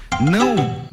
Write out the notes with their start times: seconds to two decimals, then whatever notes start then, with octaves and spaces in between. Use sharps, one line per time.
0.12 F5 G5 A#5 C6 D6
0.27 F5
0.40 D#4 G4 E5 G#5 A5
0.57 B2 F#3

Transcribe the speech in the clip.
Não